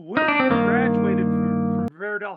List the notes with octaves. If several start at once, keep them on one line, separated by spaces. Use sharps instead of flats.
D#4
D4
C4
G2 D#3 A#3